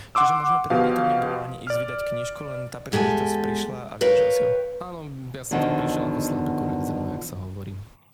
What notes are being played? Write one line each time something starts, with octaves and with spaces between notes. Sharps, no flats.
F#5 C6 D6 E6
B2 F3 G4 F5
D5 F6
E2 G#3 G4 A4 G#5
A#4 B4 C#5 F5 G5
E2 B2 D3 D#3 F3